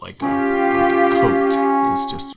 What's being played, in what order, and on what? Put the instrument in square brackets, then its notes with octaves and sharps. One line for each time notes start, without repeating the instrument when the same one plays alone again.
[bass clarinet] C#4 [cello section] F4 G4